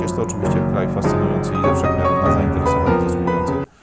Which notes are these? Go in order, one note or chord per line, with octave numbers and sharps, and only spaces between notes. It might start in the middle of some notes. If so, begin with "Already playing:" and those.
Already playing: G#1 F#2 F3 B5
F#1 F#2 D#3 F#3 A#3
F#1 F#2 F3 G#3 D#4
D#6
F1 F2 C#3 F#3 C#5 C#6
D#5 D#6
C#5 C#6
F1 D#2 C#3 D#5 D#6
B4 B5
F2 F3 B3 A#4 A#5
B4 B5
C#3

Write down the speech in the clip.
jest to oczywiście kraj fascynujący i ze wszechmiar na zainteresowanie zasługujący,